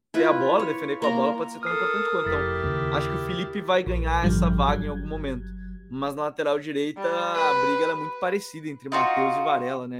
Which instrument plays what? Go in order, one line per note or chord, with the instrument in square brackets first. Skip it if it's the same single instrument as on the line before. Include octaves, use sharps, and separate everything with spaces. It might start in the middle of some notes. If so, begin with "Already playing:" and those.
[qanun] E4 F4 B4
C#5
A#3 A#5 C6
[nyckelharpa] A4 D#6 [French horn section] A#4 [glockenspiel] F6 C7
[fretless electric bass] F1 [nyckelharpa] E4 G4 [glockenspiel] D#6 A6 B6
[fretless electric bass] D#2 C#3
[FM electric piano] A#1
A1 G2 D3 F3 G3
G1 F#3 G#6
[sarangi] G3
B4
[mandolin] D#4 F4 F#4